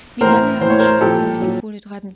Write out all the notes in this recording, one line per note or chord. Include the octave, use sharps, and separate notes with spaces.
A2 E3 A#4 C5
A2 E3 C5
C#5
A#4 C5
A#2 F3 G4 A4
A#2 F#3